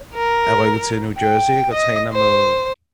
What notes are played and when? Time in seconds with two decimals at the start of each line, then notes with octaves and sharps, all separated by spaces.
0.15 A#4
1.18 G5
1.73 D#5
2.13 C5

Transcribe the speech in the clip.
er rykket til New Jersey ikke, og træner med